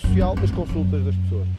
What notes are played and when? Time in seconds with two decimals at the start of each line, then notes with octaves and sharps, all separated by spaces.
0.04 F#2
0.21 G2
0.37 G2
0.53 F2
0.69 F#2